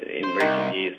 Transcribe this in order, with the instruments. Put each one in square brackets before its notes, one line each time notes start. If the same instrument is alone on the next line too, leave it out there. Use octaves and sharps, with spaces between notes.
[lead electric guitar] C5
[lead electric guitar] C2 [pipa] D#3